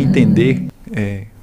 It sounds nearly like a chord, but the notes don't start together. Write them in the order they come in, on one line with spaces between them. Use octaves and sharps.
B3 D3 F#3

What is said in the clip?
entender é,